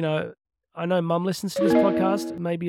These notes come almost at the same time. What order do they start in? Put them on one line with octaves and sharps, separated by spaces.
C#5 E4 A#4 B3 D#5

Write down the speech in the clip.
know, I know mum listens to this podcast. Maybe